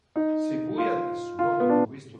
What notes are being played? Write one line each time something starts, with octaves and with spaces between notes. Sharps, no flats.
D#4
F4
F4
B3
D4